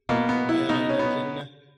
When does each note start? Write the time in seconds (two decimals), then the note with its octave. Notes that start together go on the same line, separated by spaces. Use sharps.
0.09 B2 A#3
0.29 B3
0.49 E4
0.69 B2 D#4
0.89 C#4
0.99 B3